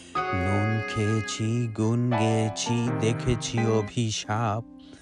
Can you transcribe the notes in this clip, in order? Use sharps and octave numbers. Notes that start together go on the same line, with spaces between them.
F#4 G#4 C#5 F#5 D#6
D5 E5 F#5 G#5 A5 B5
A#3 A5
C3 D#3
G#3 G5 B6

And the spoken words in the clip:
নুন খেয়েছি, গুণ গেয়েছি, দেখেছি অভিশাপ,